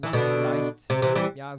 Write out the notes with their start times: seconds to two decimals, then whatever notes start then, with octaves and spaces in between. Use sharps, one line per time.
0.03 E3
0.13 B2 D3
0.90 C3
1.02 C3 E3
1.16 E3 G3